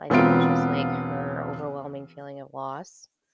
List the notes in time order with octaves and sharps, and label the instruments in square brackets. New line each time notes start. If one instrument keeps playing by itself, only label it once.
[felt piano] E1 B3 C4 F4 D7